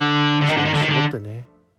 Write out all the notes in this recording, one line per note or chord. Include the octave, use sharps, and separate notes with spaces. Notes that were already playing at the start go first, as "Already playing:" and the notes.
Already playing: D3
D3
D#3
D3
D#3
D3
D#3
D3